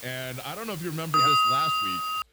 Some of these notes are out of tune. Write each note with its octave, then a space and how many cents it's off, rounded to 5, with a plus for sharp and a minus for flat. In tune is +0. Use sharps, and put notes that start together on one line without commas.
D#6 +25